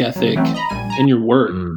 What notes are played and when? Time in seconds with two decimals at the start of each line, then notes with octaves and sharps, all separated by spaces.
0.16 C#3 F#3
0.36 E3 F#3 A3 C4
0.54 D#5 A#5 B5
0.69 A#1 G3 G#5 D#7
0.90 G#5 A#5